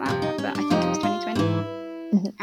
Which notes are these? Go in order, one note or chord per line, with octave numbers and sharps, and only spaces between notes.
F2 C3 F3
D#4
C#4
D4
F2 C3 F3 D#4
F4
G#2 E3 E4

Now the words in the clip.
that, but I think it was 2020. Mm-hmm.